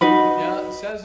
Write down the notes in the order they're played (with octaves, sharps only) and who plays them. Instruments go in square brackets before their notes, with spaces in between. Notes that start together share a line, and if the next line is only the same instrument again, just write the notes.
[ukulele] D#4 F#4 B4 B5